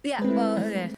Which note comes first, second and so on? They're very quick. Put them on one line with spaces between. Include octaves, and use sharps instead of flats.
G#3 B4 C4 A3 E4